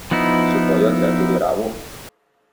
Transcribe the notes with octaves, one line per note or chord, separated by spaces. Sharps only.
F3 B3 D#4 E4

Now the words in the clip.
supaya diaturi rawuh